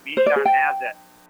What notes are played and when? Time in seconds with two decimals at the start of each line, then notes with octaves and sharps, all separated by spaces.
0.17 C5
0.26 D5
0.36 G#4
0.45 G5